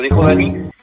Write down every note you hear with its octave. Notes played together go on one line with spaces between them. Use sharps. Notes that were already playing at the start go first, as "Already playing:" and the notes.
F2
G#2
D#3
F#2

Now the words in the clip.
dijo Dani,